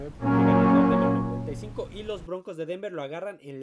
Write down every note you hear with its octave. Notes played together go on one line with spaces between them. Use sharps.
A#2 F#3 A#3 C#4